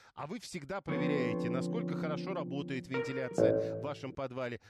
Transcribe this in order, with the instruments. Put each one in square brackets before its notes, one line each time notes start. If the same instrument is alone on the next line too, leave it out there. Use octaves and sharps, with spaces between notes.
[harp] D3 F3 B3 C4 C5 C#5
[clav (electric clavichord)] A#4
A1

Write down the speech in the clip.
А вы всегда проверяете, насколько хорошо работает вентиляция в вашем подвале.